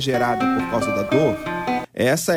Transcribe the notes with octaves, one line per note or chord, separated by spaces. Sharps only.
F#4
C4
F3
D5
D#4
F3
B3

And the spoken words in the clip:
gerada por causa da dor? Essa